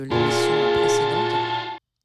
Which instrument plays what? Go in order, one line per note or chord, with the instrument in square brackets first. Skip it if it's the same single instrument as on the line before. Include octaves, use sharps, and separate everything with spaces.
[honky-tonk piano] A#2 [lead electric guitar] F4 F#4 [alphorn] G#4 [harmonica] A5